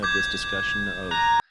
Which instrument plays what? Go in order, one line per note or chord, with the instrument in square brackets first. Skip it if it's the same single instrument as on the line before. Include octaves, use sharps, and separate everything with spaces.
[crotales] D6 G6 G#6
[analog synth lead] A#5 [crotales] F#6